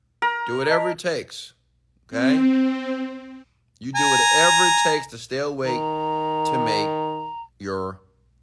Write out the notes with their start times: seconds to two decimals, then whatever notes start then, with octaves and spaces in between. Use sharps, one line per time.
0.22 A#4
0.68 D#5 A5 B6
2.09 C4
3.96 G#5 A#5
5.66 D#3 A#5